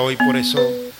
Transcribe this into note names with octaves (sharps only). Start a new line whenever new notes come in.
B3
B4